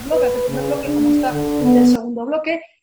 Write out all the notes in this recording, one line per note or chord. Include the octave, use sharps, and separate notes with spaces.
B4
C#3
D4
D3
B3